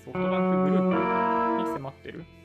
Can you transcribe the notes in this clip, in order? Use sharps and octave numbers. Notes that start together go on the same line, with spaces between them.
F#3
A#3 E4 D5